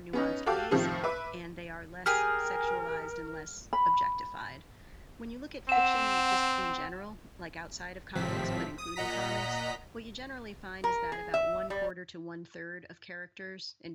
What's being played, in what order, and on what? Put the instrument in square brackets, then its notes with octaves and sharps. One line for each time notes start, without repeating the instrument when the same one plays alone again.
[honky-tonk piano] B3 C#4 D#4
F#4 G4 A4 F5 D6
A2 C3 D#3 F3
B4 E5 D6
[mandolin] G4 G#4 D#6 [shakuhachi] A#4 [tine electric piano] F6
[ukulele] B5
[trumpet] C4 [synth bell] F#5 E7
[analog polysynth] G#1 A2 C3 F3 C4 B6
D#6
A#2 D#5 F#5 A#5 B6
[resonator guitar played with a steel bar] A#4
G#4
E5
G3